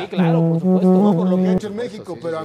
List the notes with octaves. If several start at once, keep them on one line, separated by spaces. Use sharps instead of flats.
F#3
E3
F#3
F#3
G#3
E3
F#3